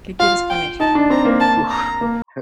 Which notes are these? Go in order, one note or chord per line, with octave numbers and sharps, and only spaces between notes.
F4 F5
G5
D#4 A5
D4
C4 A#5
A#3
A5
A#5
A#3